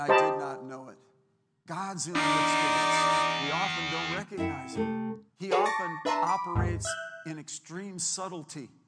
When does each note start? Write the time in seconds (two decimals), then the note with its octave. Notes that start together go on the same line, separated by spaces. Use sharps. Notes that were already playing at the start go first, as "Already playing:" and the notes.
0.08 G4 C5 D#5 G5 A5 B5
2.15 E2 D4 D#4 D5
4.37 C4 E4 E5 F#5
4.75 C3 A3
5.51 F#4 G#4 A4 B4 C#5 D5
5.65 A5 C#6 D6 A6 A#6
6.05 D4 B4 E5 A5 A#5 C6
6.27 B5 D6
6.55 D#2 G#2 B2
6.85 E5 F#6 G6